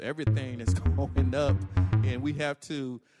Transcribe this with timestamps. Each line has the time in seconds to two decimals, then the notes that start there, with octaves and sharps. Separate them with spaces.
0.27 A2
0.67 F#2
0.85 E2
0.94 F#2
1.17 E2
1.22 F#2
1.49 G2
1.77 F#2
1.93 A2
2.04 G2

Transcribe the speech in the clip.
Everything is going up, and we have to